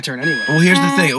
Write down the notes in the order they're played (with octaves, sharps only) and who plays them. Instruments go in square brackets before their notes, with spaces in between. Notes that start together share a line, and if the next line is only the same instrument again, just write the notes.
[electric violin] G#6
C#4